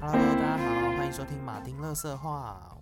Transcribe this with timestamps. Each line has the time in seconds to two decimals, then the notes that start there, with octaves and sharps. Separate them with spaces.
0.13 A#3 C4 E4
0.57 F4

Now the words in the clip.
Hello，大家好，欢迎收听马丁乐色话。